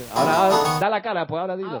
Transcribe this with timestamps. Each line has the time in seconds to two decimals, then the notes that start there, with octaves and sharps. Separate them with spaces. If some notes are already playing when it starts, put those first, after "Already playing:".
0.16 A#1 B2 C4 E4 G4
0.33 E4
0.50 C#3 E3 A3 B3 D4 D#4
0.64 D#3 B3 C#5 G#5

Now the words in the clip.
Ahora ah, da la cara, pues ahora dilo.